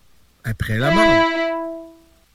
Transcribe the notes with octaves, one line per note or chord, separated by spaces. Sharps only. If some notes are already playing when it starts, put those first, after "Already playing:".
E4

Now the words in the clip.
après la mort.